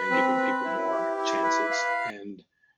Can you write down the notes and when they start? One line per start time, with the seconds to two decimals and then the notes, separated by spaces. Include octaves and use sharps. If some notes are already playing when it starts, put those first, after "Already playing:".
Already playing: B4
0.10 C4
0.37 B4
0.64 E4
0.91 G4
1.17 E4
1.43 B4
1.71 F5